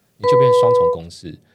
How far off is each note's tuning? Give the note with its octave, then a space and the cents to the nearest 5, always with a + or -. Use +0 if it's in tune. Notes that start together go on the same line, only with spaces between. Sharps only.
B4 -5 B5 +30